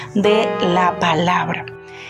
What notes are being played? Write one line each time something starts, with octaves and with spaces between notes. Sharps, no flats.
F#3 G#3 G#4 A#4 D#5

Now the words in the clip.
de la palabra.